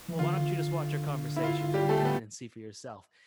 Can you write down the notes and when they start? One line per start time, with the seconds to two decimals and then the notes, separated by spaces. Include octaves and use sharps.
0.08 E3
0.19 D3 F4
1.36 E4
1.43 F4
1.74 G3 G4
1.89 A3 A4
2.05 B3